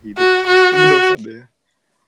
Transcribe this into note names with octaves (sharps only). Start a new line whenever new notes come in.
F#4
F#4
F#4